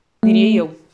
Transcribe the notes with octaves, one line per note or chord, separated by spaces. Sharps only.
A3